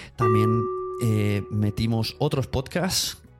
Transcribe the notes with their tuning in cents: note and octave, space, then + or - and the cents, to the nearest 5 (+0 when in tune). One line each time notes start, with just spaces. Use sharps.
F#4 +0 D6 +0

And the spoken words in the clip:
también eh, metimos otros podcasts